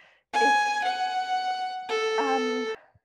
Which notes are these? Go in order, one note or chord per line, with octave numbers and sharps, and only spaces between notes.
G#5
F#5
A4